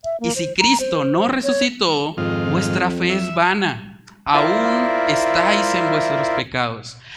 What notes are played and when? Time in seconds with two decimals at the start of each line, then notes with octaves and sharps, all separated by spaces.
0.04 E5
0.20 A#3
0.36 C5
0.59 A#5
0.80 C5
1.43 C#5
2.17 F2 G#2 D#3 F4
3.09 E5
4.34 E4 F4 A#4 C5 D5 E5